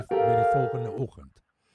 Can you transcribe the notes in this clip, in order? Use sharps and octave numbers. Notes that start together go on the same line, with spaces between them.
G4 A4 A#4 F5